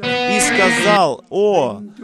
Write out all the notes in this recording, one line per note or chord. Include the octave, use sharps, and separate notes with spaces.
B3
D4
A#3
B3
A#3
F3